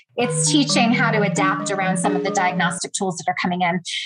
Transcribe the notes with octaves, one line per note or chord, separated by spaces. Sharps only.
D#3 B4
D4
G3
D#3
F3
D4
G#3
F3
D4 G#4
G#3
F3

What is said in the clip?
it's teaching how to adapt around some of the diagnostic tools that are coming in.